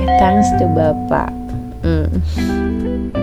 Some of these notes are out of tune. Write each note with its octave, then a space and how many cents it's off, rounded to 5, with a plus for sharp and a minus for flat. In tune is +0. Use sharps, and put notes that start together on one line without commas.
F#5 -20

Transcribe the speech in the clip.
Thanks to bapak. Hmm.